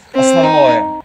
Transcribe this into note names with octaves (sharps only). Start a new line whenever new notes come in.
C4
D#4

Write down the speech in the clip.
основное,